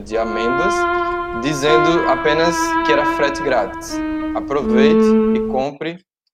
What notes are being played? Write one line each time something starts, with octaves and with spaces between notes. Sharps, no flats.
F4
F4
E4
D#4
A3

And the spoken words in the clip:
de amêndoas, dizendo apenas que era frete grátis. Aproveite e compre